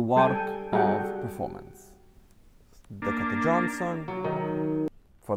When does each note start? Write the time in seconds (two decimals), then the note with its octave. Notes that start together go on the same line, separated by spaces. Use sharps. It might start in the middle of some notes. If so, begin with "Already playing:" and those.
0.16 G3 A4 G5 G#5
0.73 G3 F#4 G#4 A4 F#5 G5
3.02 A#3 D4
4.08 F#3
4.24 D#3